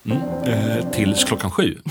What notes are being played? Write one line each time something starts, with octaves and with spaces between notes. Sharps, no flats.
F3 C4
E2 D4
C4
C3 D4
C4
C3
D4
F3 C4
D4
F3 C4
G2 D4
C4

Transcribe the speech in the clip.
Mm. Eh, tills klockan sju.